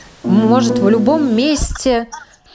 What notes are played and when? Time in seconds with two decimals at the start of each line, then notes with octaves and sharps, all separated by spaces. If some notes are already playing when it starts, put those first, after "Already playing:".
0.24 A#2
0.46 A#2
0.69 B3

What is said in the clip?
может в любом месте